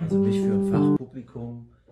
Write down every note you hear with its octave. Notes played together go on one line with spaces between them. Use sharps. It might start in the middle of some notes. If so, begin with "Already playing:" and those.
G3
G3
D3